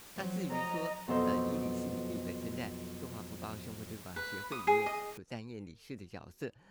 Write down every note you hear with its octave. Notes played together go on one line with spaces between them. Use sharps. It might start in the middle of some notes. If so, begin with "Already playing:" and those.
F3 F#3 C4
D#5 A#5
F2 B2 F#3 A4 C5 D#5
B4
D#6
G#4
D#5